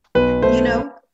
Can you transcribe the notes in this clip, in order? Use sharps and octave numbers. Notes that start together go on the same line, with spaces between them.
B1 B4
A3 C5